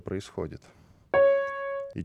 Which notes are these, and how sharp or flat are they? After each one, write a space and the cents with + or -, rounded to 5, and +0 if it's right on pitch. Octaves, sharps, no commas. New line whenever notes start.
C#5 -5